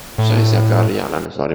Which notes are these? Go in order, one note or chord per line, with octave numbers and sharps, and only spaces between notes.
A2